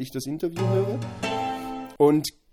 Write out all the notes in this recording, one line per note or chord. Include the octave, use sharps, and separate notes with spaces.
A#2 G#4
F#2
C4 E4 A4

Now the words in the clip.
ich das Interview höre. Und